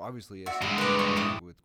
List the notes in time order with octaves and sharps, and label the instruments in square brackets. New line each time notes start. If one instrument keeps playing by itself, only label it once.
[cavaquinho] F#4 D5 E5
[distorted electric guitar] G2 G#3 [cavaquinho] E5
[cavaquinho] B4 D6
C#6
E4 D6 D#6